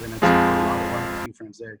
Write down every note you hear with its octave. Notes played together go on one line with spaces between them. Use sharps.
F2 F3 G#3